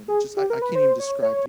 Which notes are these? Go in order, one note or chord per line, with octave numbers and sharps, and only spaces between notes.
G#4
G4
A#4
B4
C5
C#5
C#5